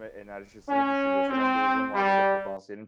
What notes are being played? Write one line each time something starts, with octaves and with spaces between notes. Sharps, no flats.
C#4
C4
G3